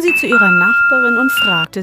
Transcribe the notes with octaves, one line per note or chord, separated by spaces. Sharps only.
E7
F6
F7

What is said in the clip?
sie zu ihrer Nachbarin und fragte